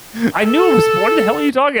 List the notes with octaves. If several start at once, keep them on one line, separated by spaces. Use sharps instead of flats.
A4